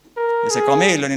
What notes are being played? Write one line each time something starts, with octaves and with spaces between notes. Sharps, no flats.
A#4
G#4